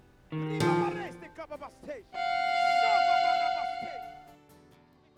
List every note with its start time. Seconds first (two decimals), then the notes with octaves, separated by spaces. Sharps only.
0.32 D#3
0.60 F3
2.15 F5 F#5